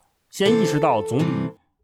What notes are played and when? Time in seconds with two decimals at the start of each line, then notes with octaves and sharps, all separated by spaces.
0.45 C3 E3 C4 A4
1.19 C3 E3 G3 C4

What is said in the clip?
先意识到总比